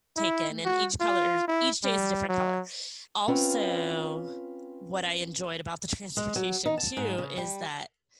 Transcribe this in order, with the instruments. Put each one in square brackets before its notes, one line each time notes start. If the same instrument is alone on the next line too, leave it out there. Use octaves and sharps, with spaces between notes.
[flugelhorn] E4
F#4
F4
E4
G3
F#3
[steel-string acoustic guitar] C4 C#4 F4 B4
G#3
F#3
D#4
A5
G#2
C#3
G3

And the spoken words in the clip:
taken. Mm-hmm. And each mm-hmm. color, each day is a different color. Also, what I enjoyed about the transportation too is that